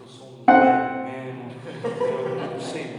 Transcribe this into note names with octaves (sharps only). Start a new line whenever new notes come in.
C4 F#5